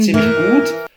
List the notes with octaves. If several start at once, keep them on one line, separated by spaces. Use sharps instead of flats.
E3 A#4